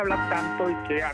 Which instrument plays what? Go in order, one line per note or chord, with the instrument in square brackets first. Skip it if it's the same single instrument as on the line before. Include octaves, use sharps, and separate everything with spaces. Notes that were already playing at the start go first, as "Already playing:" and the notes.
[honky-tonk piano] G#2 A#5 F6 A#6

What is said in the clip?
habla tanto y que a